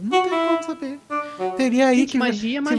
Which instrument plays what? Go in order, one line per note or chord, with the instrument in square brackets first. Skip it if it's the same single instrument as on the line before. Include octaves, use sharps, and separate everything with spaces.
[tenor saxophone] F#4
E4
D4
F#3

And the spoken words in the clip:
Não tem como saber. Teria aí Gente, que magia se magia.